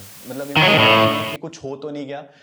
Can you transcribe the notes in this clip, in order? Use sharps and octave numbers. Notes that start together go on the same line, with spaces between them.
D#3
F#3
G#3
D#3
A2